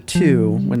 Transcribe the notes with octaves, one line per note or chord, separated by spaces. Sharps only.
F3
G3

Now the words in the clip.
two when